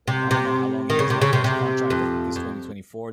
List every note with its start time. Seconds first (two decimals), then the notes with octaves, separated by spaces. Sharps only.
0.07 C3
0.31 C3
0.90 D#3
0.99 C#3
1.10 C3
1.21 C#3
1.33 C3
1.44 C3
1.90 F2
2.36 F2